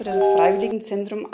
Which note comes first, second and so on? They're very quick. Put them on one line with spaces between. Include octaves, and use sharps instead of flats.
F#5 G4 D#5 G#5